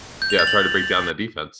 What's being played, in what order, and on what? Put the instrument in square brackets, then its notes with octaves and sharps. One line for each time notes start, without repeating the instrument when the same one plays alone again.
[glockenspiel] G6
F7
A6
F#7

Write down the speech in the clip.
yeah, it's hard to break down the defense.